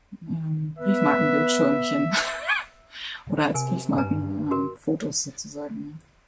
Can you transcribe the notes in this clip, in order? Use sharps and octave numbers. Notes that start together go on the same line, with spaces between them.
B3 B4 E5
C3 A#4 G#5
G2 B4 G#5 A#5
F#4 A#4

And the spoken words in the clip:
ähm, Briefmarkenbildschirmchen oder als Briefmarkenfotos ähm, sozusagen.